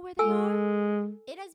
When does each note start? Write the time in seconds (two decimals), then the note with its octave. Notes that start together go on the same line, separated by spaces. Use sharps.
0.19 G#3 A4 G#5 E6